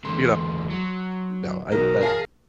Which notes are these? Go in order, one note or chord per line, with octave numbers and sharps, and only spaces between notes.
E2 D3 C6
F#3
B1 B2 A#4
G#4 F5 A5 A#6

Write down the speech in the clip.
You know, no, I that.